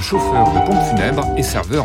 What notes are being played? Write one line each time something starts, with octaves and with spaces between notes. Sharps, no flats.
G2 A#5
G5
D#3
F#5
D#3
F#5
G2
G2